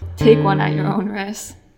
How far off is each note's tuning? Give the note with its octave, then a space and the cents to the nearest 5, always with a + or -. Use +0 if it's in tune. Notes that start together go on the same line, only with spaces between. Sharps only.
D3 +45 C#4 -45